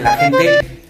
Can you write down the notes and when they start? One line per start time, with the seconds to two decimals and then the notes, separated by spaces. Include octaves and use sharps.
0.05 G#5
0.18 F5
0.32 C5
0.45 D5